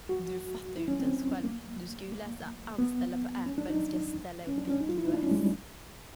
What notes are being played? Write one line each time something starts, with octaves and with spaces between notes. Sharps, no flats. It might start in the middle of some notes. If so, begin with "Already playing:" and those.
F#4
E4
C#4
C4
A#3
A#3
B3
C#4
D4
D#4
C#4
D4
C#4
D#4
F4
E4
D#4
D4
C#4
G#3
G3